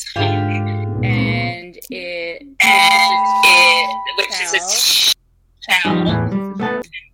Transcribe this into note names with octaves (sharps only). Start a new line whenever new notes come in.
G#2 D3 F4 G4
C#2 A#2 C#3 B3
A3 G5 A#5 B5
F3 G3 D#4
E2 A2 E3
G3
A3 B3 A5